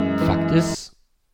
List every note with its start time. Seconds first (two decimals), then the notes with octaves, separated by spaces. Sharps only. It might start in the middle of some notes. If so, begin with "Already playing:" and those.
Already playing: F#2 E3 G#3
0.21 E3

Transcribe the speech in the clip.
Fakt ist,